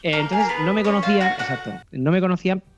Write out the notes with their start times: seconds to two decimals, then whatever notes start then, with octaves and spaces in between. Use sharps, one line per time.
0.13 A#3 A#4
0.33 G#4
0.41 A#4
0.49 B3 B4
0.84 C#4 C#5
1.03 F4 F5
1.21 F#4 F#5
1.39 F#4 F#5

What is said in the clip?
eh, entonces, no me conocían, exacto, no me conocían,